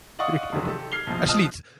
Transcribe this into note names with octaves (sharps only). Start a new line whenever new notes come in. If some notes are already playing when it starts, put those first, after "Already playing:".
D5 D#5 F5 F#5 C#6 D#6
F2 C3 D#3 F#3
G4 A4
F6 G#6 C7 F7 G7
A#1 B2 F3
F3 D#5 D#6 F6 F#6